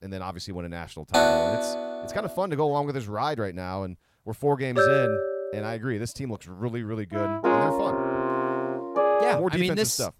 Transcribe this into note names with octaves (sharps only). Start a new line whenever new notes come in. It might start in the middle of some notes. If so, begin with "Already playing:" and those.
B3 D4 E4 F#4 B4
G4 C#5 D5 E6 G6
E4
G#3 C#4 F4 A#4
C3
G#4 D5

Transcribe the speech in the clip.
And then obviously win a national title. And it's it's kind of fun to go along with his ride right now. And we're four games in, and I agree. This team looks really, really good, and they're fun. Yeah, more defensive I mean, this, stuff.